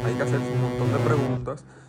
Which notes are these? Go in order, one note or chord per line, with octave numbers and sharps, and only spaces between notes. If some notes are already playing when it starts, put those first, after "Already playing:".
Already playing: B2
A2
A#2
B2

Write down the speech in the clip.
Hay que hacerse un montón de preguntas,